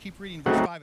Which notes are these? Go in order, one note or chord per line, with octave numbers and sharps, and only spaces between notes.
C#3 F#3 A3 C4 D#4 F#5